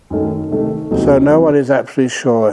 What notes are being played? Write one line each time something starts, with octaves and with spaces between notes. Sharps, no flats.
F#2 D#3 A3
C3 D#3 A3
E2 C3 F#3 A3 D#4
D#3 F#3 C4 D#4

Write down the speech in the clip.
So no one is absolutely sure.